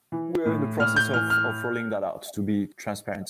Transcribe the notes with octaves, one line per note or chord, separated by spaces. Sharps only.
E3
A2
A2 F6
G6
E3 F6
F6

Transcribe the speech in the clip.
We're in the process of, of rolling that out to be transparent.